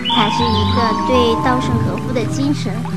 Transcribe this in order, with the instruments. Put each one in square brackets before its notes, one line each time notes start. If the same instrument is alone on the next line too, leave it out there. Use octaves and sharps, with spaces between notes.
[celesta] A#5
[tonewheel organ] D#3 [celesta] A5 C6
[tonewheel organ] F#2 [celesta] A5 C6
[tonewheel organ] A3
[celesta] A#5 C#6
[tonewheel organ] D#4
[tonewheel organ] D#4 [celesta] A5 C6
[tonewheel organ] C#3
A3
C#3
D#4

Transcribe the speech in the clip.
他是一个对稻盛和夫的精神